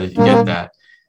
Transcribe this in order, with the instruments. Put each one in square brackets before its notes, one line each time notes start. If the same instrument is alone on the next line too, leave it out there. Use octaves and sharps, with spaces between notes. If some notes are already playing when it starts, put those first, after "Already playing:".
[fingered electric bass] A#2 G3 D4 [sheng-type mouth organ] A#3
[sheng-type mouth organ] C4
A#3